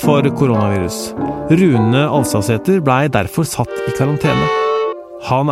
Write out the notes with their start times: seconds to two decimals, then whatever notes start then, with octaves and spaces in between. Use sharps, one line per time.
0.03 B2 E3 A#3
0.54 C#5 E5 G5 G#5 C6 C#6
0.81 A3
1.17 C#2 D3 E4 G#5
1.72 F4 F#4 A#4 F#5 G5 B5
2.16 B3 D4 D#4
3.67 G4 A#4
4.24 F#4 A4 F#5